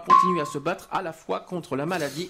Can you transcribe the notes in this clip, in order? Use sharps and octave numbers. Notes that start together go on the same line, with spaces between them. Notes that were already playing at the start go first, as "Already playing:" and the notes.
C6 C#6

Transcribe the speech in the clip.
continuer à se battre à la fois contre la maladie